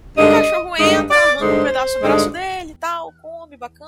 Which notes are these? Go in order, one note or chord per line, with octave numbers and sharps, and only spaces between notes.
G2 D3 G#3 D#4 D#5
G2 D3 G#3 D#4 D#5
D5
G2 D3 G#3 D#4 C5
G2 D3 G#3 D#4